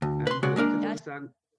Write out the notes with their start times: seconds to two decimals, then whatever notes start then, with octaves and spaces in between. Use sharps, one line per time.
0.02 D2
0.27 B4 C6
0.43 C#3 G#3 F#4 D5
0.56 G#3 A#3 D4 A#4